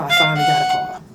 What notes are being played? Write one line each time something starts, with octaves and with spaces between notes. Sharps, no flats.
F5
F#5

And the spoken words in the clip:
I finally got a call